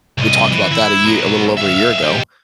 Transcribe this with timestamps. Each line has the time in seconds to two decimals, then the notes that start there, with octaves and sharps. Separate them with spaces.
0.18 C2 D#5
0.51 E3
0.72 E4
1.05 F#3 B3
1.57 E5 F5
2.02 D#4 G4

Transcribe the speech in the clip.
We talked about that a year, a little over a year ago.